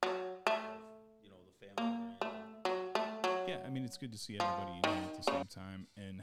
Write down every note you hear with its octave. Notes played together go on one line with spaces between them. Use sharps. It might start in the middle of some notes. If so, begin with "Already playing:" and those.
F#3
A3
A#3
A3
F#3
A3
F#3
F3
D#3
C#3